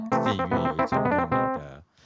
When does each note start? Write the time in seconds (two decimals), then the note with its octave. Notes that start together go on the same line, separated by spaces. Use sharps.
0.12 C3 E3 A3 C4
0.26 C4
0.39 C4
0.51 C3 E3 A3 B3
0.65 C4
0.79 C4 E4
0.92 C3 C4
0.95 G#3
1.05 B3
1.11 D4
1.18 C4
1.31 B2 G#3 C4